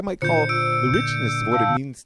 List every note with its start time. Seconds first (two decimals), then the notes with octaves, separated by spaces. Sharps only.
0.22 A#2 D3 F4 C5 G6 C#7
0.49 E6 D7
0.94 G6
1.28 E6
1.52 F5 A5 E6